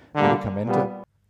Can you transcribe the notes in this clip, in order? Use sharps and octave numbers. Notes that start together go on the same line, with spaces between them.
D3 G3 A#3
A#2 G3 B3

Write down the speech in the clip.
Medikamente